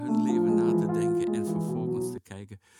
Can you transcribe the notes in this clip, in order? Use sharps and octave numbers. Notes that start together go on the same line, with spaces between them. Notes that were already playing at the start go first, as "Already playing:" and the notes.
Already playing: D4
A3
F3
G#3
E3
F4
F4
G#3
E3
B2
F#3